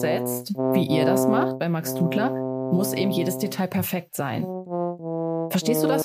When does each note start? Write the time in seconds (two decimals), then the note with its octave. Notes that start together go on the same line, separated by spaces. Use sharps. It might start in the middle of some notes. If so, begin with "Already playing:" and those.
Already playing: B2
0.57 C3
0.88 C3
1.84 C3
4.37 F#3
4.68 F3
5.01 E3
5.64 D#3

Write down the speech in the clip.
setzt, wie ihr das macht bei Max Dudler, muss eben jedes Detail perfekt sein. Verstehst du das